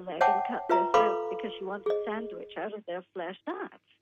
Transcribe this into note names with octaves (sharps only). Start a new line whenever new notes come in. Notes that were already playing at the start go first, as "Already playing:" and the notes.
C#5 E5 F#5 G5 A5 D6
F4 B4 E5 A#5
A4 B4 F5 B5 C6 D6
G#4 D#5